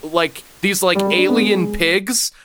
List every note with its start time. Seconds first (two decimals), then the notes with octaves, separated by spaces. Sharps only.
0.95 G3
1.06 G#3
1.18 D4
1.29 B3
1.40 G#3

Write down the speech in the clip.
like these like alien pigs